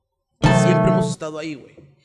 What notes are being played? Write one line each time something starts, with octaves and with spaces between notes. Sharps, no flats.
C3 D#3 E3 F#3 G#3 A3 A5